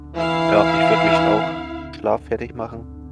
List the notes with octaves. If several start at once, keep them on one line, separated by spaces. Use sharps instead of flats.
E3 E4 F5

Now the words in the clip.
Ja, ich würde mich auch schlaffertig machen.